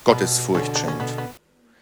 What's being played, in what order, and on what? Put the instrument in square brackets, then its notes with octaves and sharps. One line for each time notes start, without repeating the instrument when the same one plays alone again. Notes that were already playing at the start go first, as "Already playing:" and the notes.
[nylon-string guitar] B2 [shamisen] B3
[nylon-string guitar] B2 D3 [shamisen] C#4
[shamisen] D4
C#4
[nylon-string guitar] B2 D3 [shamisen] B3
[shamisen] B3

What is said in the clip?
Gottesfurcht schenkt.